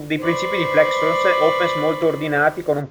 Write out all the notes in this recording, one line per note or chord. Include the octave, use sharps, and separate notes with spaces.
B4 C5 D5 B5 C#6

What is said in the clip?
dei principi di flex offense- offense molto ordinati con un